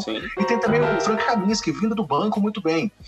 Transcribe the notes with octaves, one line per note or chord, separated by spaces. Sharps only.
F#4 C5 A#5
G#1 D#2 F#6
G4 A#4 E5 F5 G5 A5
A#5 E6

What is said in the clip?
Sim. E tem também o Frank Kaminsky, vindo do banco muito bem.